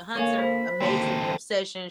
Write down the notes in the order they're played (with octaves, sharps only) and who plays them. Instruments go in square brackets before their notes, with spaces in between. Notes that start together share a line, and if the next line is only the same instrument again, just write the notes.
[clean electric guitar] D3 A#3 [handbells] A#4 F5 G#5 [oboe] C#5
[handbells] C5 [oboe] B5
[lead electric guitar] D3 C4 [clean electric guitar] D#3 F#3 A#3